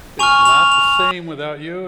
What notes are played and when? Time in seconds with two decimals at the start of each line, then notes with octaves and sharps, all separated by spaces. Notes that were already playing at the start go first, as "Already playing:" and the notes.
0.19 G#5 C#6 F6 F7
0.45 F7
0.72 F7